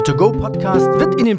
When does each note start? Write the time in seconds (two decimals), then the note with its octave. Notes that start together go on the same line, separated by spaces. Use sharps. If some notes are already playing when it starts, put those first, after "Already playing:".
Already playing: A4
0.13 C#3
0.34 C4
0.54 F3
0.74 C4 G4
0.95 F#3